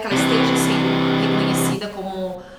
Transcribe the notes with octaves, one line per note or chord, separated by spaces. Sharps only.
C3 E3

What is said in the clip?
que ela esteja sendo reconhecida como